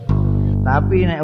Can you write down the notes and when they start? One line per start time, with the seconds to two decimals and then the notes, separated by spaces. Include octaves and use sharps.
0.09 G1